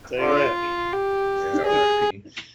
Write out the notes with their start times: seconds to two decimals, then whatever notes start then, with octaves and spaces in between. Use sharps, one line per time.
0.19 F4
0.92 G4
1.66 G#4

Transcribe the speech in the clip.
Tell you that. R.I.P. Yeah, R.I.P.